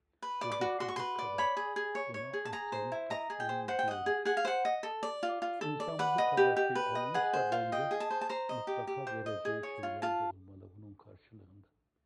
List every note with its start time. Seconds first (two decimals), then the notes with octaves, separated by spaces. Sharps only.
0.22 B4
0.41 D5
0.52 D6
0.61 F#4
0.80 F#4 C6
0.89 C#6
0.96 B4 C6
1.19 D5
1.38 C#5 B5
1.57 G#4
1.76 G#4
1.95 C#5
2.14 C#5
2.33 G#4
2.45 A5
2.53 G#4 A#5
2.72 C5
2.92 E4
3.10 D#5 A#5
3.30 G#4
3.40 G5
3.49 C5
3.68 C5 F#5
3.79 G5
3.88 D#5 F#5
4.06 G#4
4.25 G#4 F#5
4.37 F5
4.45 C5 F#5
4.65 D#5
4.83 A4
5.03 D5
5.23 F4
5.42 F4
5.61 A4
5.80 D5
5.99 B4 F#5
6.18 D#5
6.37 G4
6.57 G4
6.75 B4
6.95 D#5
7.14 G#4 F#5
7.33 C5
7.52 F4
7.72 D#5 G5
7.91 G#4
8.00 A5
8.11 C5
8.21 A5
8.29 C5 A#5
8.49 D#5
8.67 G4
8.87 G4
9.07 C5
9.26 D#5
9.45 G#4
9.63 C#5
9.83 F4
10.02 F4 A5